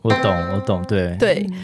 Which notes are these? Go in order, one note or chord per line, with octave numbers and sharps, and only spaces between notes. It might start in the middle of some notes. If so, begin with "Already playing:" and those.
C4